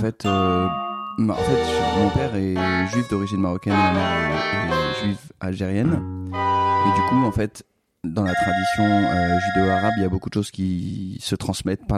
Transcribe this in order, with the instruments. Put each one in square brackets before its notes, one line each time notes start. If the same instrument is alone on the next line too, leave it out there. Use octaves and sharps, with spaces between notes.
[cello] G#3 [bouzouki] F4 F5 [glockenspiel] C#6 D#6 F7
[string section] E2 G3 A4 A#4 D5 F#5
[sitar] A3 C#4
C#5
F#3 G#3 D#4
G3 A3
D#3 A3 G4
F#3 C5
[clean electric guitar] B1 F#2
[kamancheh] G4 B4 [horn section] D#5 B5
[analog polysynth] F5 G#6 A#6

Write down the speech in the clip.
fait, euh, en fait, je- mon père est juif d'origine marocaine et ma mère est, est juive algérienne. Et du coup, en fait, dans la tradition euh, judéo-arabe, il y a beaucoup de choses qui se transmettent par